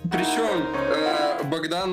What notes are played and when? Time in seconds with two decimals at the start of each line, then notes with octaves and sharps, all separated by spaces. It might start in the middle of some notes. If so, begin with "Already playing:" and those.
0.11 A#3 D#4 E4 F#4
0.47 D#4 A#4 C5
0.74 C4 C#4 D#4
1.06 E4 F4 F#5 G5